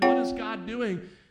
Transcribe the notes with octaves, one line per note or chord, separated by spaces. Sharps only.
C4 F4 C#5 F#5 G5